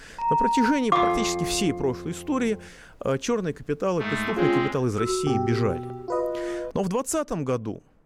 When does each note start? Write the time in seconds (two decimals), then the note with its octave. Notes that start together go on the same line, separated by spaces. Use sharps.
0.19 A#5
0.92 F2 F4 D6
3.99 G#2 A3
4.36 G#3 C4 C#4 F4 G#4
4.98 F#4 E6
5.26 B2 G4
6.08 F4 B4 D#5